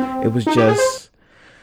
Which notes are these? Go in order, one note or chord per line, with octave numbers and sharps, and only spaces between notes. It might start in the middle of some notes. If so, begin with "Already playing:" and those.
Already playing: C4
D#4
G4
G#4
C5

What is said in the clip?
it was just